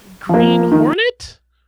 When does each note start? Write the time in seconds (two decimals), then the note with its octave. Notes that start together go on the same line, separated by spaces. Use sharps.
0.29 F3 A#3
0.71 D#3